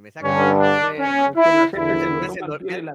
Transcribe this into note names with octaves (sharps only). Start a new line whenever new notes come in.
G2 D3 C#4
D4
C#4
E4
E2 D3 E4